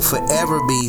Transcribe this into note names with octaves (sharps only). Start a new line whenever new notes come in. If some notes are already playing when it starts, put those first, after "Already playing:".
Already playing: E3
A3 A5
A3 B5
C6
B5
A3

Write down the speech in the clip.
forever be